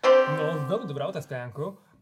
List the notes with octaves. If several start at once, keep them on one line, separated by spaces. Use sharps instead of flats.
D3 C4 G4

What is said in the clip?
No, veľmi dobrá otázka, Janko.